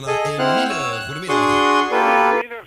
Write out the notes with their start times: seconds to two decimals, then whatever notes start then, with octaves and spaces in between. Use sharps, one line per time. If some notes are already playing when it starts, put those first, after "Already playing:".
0.07 G#4 A4 D#5 G#5
0.39 C4 E4 C5 F#5 F6 F#6
0.69 C#5 E6
0.92 F#6
1.29 D4 F#4 G#4 C6 C#6 D#6
1.92 A#3 F4 G4 A4 B4